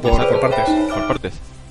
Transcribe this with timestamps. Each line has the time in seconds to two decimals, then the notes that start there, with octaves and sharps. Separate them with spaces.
0.05 G5 B5 D6 F7
0.22 G#4 B4 C5 D5
0.35 A5
0.51 C#5 E5 G5 B5
0.67 D#4
0.89 E5 D6 F6 D7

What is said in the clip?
Por, Exacto. por partes. Por partes.